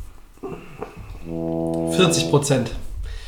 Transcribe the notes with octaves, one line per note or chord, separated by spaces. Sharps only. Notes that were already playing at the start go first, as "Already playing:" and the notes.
E2